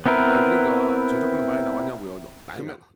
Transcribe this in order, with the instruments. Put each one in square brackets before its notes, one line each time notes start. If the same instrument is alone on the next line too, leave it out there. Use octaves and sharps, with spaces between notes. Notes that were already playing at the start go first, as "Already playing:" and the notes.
[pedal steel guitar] B3 C4 E4 A#4 B4